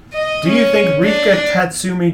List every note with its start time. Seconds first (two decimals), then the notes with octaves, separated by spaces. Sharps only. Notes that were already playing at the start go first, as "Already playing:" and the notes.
0.13 D#5
0.48 C#4
1.04 D4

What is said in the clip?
Do you think Rika Tatsumi